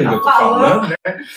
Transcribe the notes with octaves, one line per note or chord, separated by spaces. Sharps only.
C#6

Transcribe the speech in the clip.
Eu já tô falando, né?